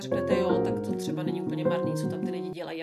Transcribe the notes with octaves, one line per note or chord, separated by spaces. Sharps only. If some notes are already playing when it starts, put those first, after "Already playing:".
Already playing: C3
F2 C#5
F#3 C5
A#1 A#4
G#2
F#3
D#3
F#3
D#3
F#3 C5
D#3
F#3
F#3